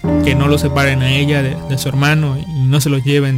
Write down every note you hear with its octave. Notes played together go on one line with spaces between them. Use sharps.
E2 D4